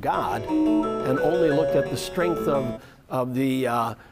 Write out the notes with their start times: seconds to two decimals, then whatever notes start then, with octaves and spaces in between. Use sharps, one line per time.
0.14 B2
0.31 E2
0.48 F#3 D#4
0.66 A3
0.83 B2 A4
1.00 B1
1.17 F#3 B4
1.34 C#4
1.51 C#3 C#5
1.69 D#2
1.86 F#3
2.03 C#4
2.20 G#2 A4
2.37 A1
2.55 E3